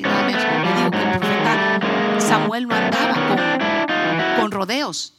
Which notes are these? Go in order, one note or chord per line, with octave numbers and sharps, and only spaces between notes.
G#2 B3 C#4
A3 B3
D#3
F3 G3
G#2 F#3
F#3 G#3
D#3
G3 A3
F#2 G#3 A#3
D#3
F#2 A3 B3
A#3 C4
D#3 B3 C#4
C4 D4
G#2 D4 E4
D#4 F4
E3
E4 F#4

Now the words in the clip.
y nada menos. Le digo que el profeta Samuel no andaba con, con rodeos,